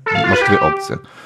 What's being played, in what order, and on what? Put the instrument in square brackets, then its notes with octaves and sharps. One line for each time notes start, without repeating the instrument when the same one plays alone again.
[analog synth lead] A4
F5
F4
B4
G4